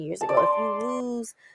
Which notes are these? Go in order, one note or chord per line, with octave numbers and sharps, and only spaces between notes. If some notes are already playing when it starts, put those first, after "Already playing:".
A5
D5
C6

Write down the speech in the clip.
years ago. If you lose